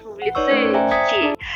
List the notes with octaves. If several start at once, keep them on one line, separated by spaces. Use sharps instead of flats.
F#5
D#4 B4 C#5 D5 C#6 E6
A3 C#4 A#4 C5 G#6
C5 D5 E5 G5 G#5 A#5
E5 A#5 D#6 G#6 B6 C#7
D4 G#4 D5 A5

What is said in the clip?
в лице детей.